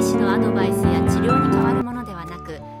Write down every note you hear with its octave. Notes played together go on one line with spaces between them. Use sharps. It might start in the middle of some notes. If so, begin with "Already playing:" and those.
Already playing: A2 F#3 A#3 C#4
A#3
A2
G3
F2
F2
D3 E6
G3